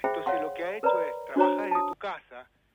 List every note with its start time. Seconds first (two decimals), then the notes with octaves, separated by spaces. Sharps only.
0.04 G#4 C5 E5 G5 B5
0.26 C#5 F5 F#5 C6
0.83 A#4 B4 C#5 D5 A#5 B5
1.36 D4 F#4 C5 C#5 A#5
1.71 A5 D#6